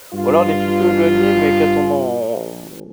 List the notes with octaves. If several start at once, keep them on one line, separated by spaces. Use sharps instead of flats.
G2 F4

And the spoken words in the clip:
Voilà, on est plutôt éloigné, mais quand on, en...